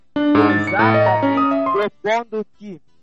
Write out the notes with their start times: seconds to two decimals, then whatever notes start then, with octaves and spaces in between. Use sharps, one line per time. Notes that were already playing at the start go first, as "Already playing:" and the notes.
0.16 D4
0.35 G#2
0.50 A6
0.67 C#7
0.79 A2
0.94 D#5
1.06 A#5
1.23 C#4
1.37 D#6
1.51 E5
1.66 C6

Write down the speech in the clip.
exatamente propondo que